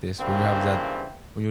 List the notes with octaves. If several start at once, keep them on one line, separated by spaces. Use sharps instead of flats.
G2 C#3 E3 A#3 C4